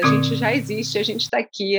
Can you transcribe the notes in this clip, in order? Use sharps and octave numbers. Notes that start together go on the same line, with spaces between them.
A#2 D3 C4 D#6 G#6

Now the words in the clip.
A gente já existe, a gente está aqui.